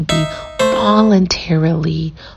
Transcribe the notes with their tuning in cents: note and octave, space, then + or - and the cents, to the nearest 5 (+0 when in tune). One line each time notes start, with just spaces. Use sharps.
D#4 +0 E5 +0
A3 +0 C5 +0